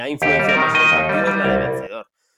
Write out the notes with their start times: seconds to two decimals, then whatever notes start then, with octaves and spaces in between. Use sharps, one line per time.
0.22 D#2 G4
0.39 G3
0.49 A#4
0.57 D#3
0.74 D#3 D#5
0.92 D#2
1.09 G3
1.27 G3
1.44 C2